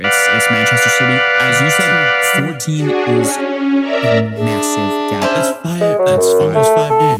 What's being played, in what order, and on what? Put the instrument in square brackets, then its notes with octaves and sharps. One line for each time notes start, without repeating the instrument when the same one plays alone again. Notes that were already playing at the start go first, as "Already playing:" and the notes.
[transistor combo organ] B4 D5 F5 F#5
[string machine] D4 F#4 G#4
C#4
A#4 D5 E5 A#5
[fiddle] D4 E5 [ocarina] G#4
[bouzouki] C#4 E4 C5
[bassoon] G#3
F#3
F#2
A3
A4